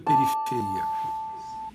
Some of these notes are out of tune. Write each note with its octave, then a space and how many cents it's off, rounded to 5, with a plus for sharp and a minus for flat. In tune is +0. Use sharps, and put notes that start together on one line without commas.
D5 +0 A5 +0